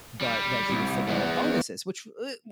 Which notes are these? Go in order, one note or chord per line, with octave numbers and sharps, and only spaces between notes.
G3
C2
E2 B3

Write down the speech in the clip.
but that he would forego bonuses, which uh,